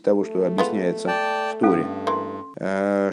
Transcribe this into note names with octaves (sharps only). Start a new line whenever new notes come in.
A3
G#3 B3 F4
D5 G5 A5
G2 C#4 A4 F5
E3 A#3 C6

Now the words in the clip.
того, что объясняется в Торе, э,